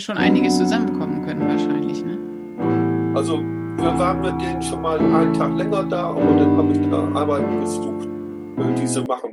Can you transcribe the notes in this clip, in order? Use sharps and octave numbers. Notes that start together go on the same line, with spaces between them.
F2 D3 F#3 B3
D3 F3 A3 D4
A2 E3 G3 B3
D2 C3 E3
C#3 E3 A3 C#4 E4
G2 D#3 G3 B3 D4
D3 F3 A3 D4
B2 G#3 C4 E4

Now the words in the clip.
schon einiges zusammenkommen können wahrscheinlich. Ne? Also wir waren mit denen schon mal einen Tag länger da, aber dann habe ich da Arbeiten gesucht, äh, die sie machen